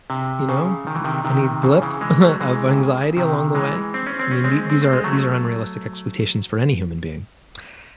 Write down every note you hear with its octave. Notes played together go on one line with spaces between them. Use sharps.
C3
C#3
D#3
E3
C3 D#3
C3 D#3
C#3 E3
C#3 E3
E3 G#3
F#3 A3
E3 G#3
C3
C#3
C3 D#3
E3 G#3
C4
C#4
C4
C#4
G#3 C4
C4
A3
G#3
F#3 A3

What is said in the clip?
you know any blip of anxiety along the way? I mean the, these are these are unrealistic expectations for any human being.